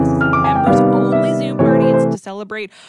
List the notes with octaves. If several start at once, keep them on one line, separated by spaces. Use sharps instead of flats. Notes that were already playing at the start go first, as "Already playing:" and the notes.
Already playing: F2 C#3 E3
F6
D6
G#5
G5
C3 D#3 G3 B3 F5
E5
C3 E3 A3 C#5
C5
C5
C5